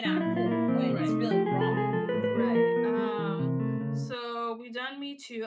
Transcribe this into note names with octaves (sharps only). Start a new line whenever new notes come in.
F#3 D#4
F4
A#2 E4
F4
A#3
E4
E3 C4
C3
D#4
A3
F3 G4
C3 G#4
A4
G#3
G#4
F3 A4
A2 B4
B4
A#3 B4
F3 A#4
B3
G#3
E3
C3
A3
C#3